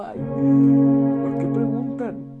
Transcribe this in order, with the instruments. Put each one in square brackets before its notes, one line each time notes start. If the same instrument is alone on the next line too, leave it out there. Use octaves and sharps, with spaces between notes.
[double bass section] C#3 A#3 C#4